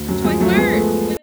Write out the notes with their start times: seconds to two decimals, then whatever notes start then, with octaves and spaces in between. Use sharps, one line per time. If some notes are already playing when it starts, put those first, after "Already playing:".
Already playing: D2
0.09 F#2 F#3
0.24 F3 G#3
0.41 F3 F#3 A3
0.57 G#3 B3
0.73 A3